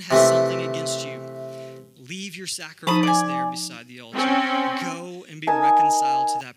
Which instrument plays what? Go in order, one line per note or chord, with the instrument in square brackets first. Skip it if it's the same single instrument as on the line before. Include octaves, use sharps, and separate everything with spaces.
[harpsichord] C3 E3 A3
[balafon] F3 D#4 [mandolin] A5 B5 D#6
[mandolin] D5 G#5
[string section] C4 C#4
[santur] D#4 A#4 G#5 A5